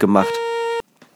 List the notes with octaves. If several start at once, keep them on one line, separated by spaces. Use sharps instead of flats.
A#4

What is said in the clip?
gemacht.